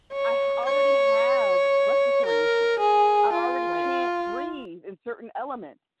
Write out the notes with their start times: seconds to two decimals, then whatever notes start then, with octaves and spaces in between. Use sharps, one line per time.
0.12 C#5
0.66 C#5
2.26 A#4
2.79 G#4
3.33 F4